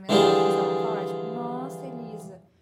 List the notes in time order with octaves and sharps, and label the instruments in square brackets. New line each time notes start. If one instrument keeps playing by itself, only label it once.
[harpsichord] D3 E3 F3 G3 G#4